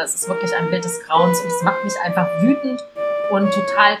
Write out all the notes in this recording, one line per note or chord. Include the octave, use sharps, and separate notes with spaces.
A#4
B4
C5
D5
D5
C#5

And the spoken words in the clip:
es ist wirklich ein Bild des Grauens und es macht mich einfach wütend und total